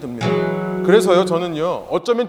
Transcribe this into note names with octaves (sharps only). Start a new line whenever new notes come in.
E3 F#3 G#3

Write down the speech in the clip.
듭니다. 그래서요 저는요 어쩌면